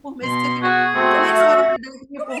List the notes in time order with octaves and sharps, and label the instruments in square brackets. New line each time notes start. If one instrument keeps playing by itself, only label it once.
[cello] B2 [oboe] C6
[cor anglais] F#4 [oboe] G#4
[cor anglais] A3 [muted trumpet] C4 [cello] F#4
[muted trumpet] E5